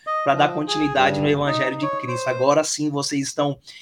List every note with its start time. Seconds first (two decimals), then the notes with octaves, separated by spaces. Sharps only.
0.07 D#5
0.35 F3
0.68 G#4
0.96 G2
1.46 D#4
1.83 C#5
2.08 C5